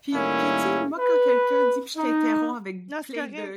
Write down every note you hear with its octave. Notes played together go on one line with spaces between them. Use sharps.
A2 D#3 G3 A#3 C#4 E4
B4
D#4